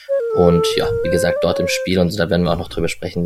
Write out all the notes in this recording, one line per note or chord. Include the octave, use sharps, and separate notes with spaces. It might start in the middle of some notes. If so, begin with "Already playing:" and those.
C#5
A#4
A4
A#4
C5
D5
C#5
C5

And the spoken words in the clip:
Und ja, wie gesagt, dort im Spiel und da werden wir auch noch drüber sprechen,